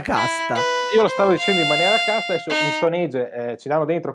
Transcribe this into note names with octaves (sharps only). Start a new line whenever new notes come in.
E4
B4
C5
F5
D#4